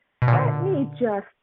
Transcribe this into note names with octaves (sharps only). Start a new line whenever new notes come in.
B2
A#2
D3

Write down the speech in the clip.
let me just